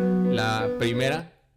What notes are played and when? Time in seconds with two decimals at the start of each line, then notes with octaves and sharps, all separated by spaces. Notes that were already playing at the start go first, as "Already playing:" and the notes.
Already playing: F#3 B3
0.25 B3
0.59 B3
0.93 B3